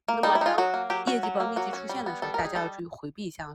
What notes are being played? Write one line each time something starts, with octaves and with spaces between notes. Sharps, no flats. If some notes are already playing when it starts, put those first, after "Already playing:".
A#3
G3 D#4
E4
D#4 F4
F#3 F#4
A#3
F#3 G4
C#4 F#4
F#3
A#3
F#3 F#4
C#4
G3
B3
G3 A4
A#4
D#4
G#4
G3 A4